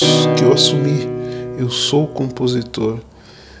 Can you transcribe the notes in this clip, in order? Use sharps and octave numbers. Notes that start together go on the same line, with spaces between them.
B2 D#3 D4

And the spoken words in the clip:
que eu assumi, eu sou compositor.